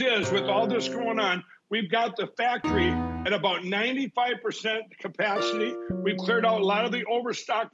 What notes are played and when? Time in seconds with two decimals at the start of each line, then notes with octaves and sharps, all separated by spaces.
0.23 C3 F#3
2.64 E2 B3 D#4
5.36 F4 A#4 D5
5.90 F#3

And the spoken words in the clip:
is with all this going on, we've got the factory at about ninety five percent capacity. We've cleared out a lot of the overstock